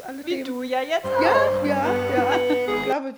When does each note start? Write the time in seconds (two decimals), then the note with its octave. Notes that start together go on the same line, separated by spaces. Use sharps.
1.04 G2 C5
1.84 B3
2.68 G#1 G#4